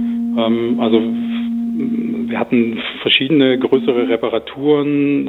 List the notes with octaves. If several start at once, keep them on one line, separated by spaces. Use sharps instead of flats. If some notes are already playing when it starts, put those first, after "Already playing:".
Already playing: A#3
C4
A#3
C4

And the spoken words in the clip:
Ähm, also wir hatten verschiedene größere Reparaturen.